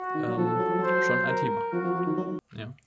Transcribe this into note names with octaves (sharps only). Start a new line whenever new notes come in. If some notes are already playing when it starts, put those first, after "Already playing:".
Already playing: F#4
D#3
F#3
F3 A4
F#3
F3
F#3 C5
A#4
F3 F#4
F3
F3
D#3
F#3